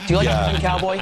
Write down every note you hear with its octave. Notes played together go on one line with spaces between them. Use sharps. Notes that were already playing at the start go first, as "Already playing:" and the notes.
D2 D#3 F3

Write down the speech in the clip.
Do you like Yeah. turban cowboy?